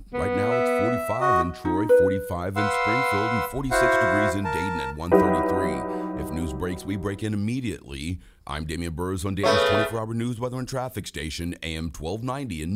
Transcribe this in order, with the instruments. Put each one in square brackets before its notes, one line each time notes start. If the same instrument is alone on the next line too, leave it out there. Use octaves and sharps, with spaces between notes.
[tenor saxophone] B3
[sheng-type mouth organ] E5
F#4 D#5
[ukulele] D#4
B4
[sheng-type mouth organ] B4 F5 F#5 C6 E6
E4 F#4 C5 F5 F#5
A#4 A5
[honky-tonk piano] F#3 G3 D#4 E4 G4 B4
[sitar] C#3 A3 B3 [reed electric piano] B4 C#5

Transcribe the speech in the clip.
Right now it's 45 in Troy, 45 in Springfield, and 46 degrees in Dayton at 133. If news breaks, we break in immediately. I'm Damian Burrows on Dayton's 24 hour news, weather, and traffic station, AM 1290 and